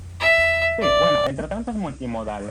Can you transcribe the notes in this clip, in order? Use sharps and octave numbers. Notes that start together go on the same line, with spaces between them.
E5
D5